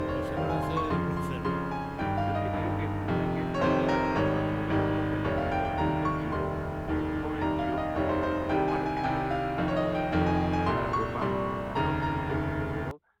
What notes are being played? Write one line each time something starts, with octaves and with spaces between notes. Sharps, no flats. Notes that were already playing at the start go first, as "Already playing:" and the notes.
Already playing: F1 D#2 D#3 G3 C5
C#5
F1 D#2 D#3 G3 F5
G#5
C6
C#6
F2 C#3 F3 C6
C6
F2 C#3 F3 C6
G#5
G1 G2 D#3 G5
F5
D#5
G1 G2 D#3
F1 F2 C3 D#3
C#5
F1 F2 C3 D#3 C5
A#4
G#1 G#2 D#3 G3 C#5
G#1 G#2 D#3 G3
F1 D#2 D#3 G3 C#5
F5
G5
G5
F1 D#2 D#3 G3 A#5
C#6
F1 D#2 D#3 G3 C6
F1 D#2 D#3 G3
F1 D#2 D#3 G3 A#5
F5
D#5
F1 D#2 D#3 G3 C#5
C5
C5
C2 C3 D#3 G3 G5
G#5
G#5
G#5
C2 C3 D#3 G3 G5
F5
F1 F2 D#3
C#5
D#5
G5
F1 F2 D#3 G5
G#5
G#5
C2 A#2 G3 C6
C#6
C2 A#2 G3 C6
F1 D#2 C#3 A#5
A#5
F1 D#2 C#3